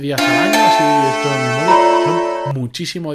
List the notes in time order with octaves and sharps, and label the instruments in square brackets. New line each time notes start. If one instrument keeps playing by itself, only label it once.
[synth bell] D4 E5 [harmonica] D#4 C5 F5 [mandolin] F4
[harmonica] A3 [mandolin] G5 A5
[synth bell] F4 C#5 D5 [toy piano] A#5 B5